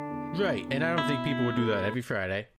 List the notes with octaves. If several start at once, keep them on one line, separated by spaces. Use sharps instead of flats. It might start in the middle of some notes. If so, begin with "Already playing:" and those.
Already playing: D3 D4
E2
E2
B2
B2 E4
B2
A3